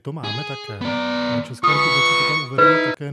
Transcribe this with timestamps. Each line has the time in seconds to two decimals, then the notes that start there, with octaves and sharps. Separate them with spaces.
0.24 G#4
0.81 B3 D5
1.64 F4 B4 C#6 D#6
2.58 D#4 E4 B4